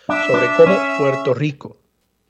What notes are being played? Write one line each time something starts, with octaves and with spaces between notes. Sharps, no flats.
D4 E5
D4
C#4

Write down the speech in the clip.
sobre cómo Puerto Rico,